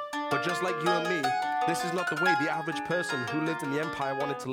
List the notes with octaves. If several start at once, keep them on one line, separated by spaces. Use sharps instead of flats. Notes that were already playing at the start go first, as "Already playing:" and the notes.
Already playing: D5
D4
A#3
F4
A#3
G#4 D#5
G#4
G#4 F#5
D4
B3
F4
F4 F6
F#6
F4 F6
G#5
G#4
G#4
D4
G#4
F4 A#5
A#3
F4
A#3
D4
G#4
B3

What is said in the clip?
But just like you and me, this is not the way the average person who lived in the empire wanted to